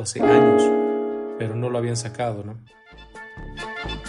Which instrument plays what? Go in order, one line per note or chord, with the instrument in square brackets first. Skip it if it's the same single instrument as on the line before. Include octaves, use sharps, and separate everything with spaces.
[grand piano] A#3 C#4 D4 E4 G#4